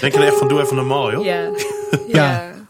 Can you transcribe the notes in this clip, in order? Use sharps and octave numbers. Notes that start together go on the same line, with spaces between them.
G4 G#4 G#5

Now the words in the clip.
Denk je er echt van, doe even normaal, joh? Ja. Ja. Ja.